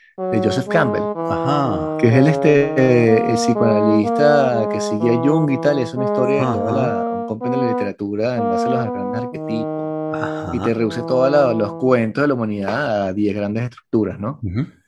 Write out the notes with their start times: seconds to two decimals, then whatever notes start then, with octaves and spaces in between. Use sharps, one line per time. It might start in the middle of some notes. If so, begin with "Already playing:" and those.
0.18 F#3
0.67 G#3
1.15 E3
1.63 D#3
2.11 C#3
2.59 D#3
3.07 A#3
3.55 G#3
4.04 A#3
4.51 G#3
5.00 E3
5.48 E3
5.96 G#3
6.44 A#3
7.41 B3
8.37 A#3
8.85 B3
9.34 D#3
10.77 E3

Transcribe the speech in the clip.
de Joseph Campbell. Ajá. que es el, este, el psicoanalista que sigue a Jung y tal, y es una historia de toda Ajá. la, un compendio de literatura en base a los grandes arquetipos, Ajá. y te reduce todos los cuentos de la humanidad a 10 grandes estructuras, ¿no?